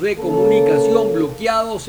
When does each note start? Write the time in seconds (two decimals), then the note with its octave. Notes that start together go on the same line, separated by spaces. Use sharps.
0.19 C#3 A#3 A4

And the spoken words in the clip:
de comunicación bloqueados